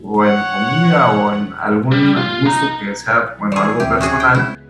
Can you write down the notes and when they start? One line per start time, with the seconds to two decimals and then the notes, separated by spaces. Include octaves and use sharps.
0.22 C#5 F#5
1.91 G3
2.17 F4
2.46 D#4 A#5
3.52 E3 G#4 D5 C#6 E6
3.80 D2 C4 G4 E5
4.01 C#4 F#4 G#4
4.20 G5
4.35 C#3 G#3 C4 E4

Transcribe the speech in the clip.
o en comida o en algún gusto que sea, bueno, algo personal,